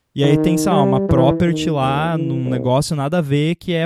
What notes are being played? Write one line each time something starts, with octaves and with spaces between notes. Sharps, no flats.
D#3
G3
E3
D#3
D#2
E3
C2